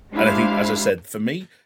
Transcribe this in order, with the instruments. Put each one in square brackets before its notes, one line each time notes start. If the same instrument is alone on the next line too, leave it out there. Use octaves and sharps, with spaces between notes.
[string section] G#3 D4 E4 G4 C5 F5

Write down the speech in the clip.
and I think, as I said, for me,